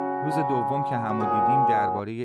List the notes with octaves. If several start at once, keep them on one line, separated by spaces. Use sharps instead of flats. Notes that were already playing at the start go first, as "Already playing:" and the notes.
Already playing: C#3 F#3 F#4
C#3 F#3
F#4
A#2 F#3 G#4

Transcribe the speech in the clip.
روز دوم که همو دیدیم درباره